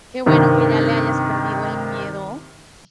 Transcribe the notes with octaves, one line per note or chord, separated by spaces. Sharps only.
G2 C3 D#3